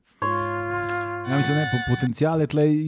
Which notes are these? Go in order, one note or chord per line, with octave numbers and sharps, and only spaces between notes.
G#2 F4 C#5 C6
F#5 A6